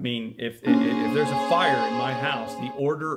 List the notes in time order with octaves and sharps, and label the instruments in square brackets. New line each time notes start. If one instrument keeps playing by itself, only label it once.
[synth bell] A#3 C#4 D4 [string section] G#4 C5 C#5